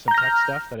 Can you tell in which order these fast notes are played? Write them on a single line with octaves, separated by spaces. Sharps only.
A#5 G6 A#6 F6